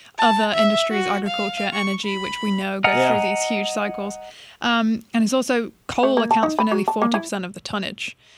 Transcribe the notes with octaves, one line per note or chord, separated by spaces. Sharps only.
A5
E5
F#4
F5
C#6
B5
D#5 F#5 G#5 A#5 F6
A3
A#3
A5
D#4
B5
F#3
A5
A#3
E4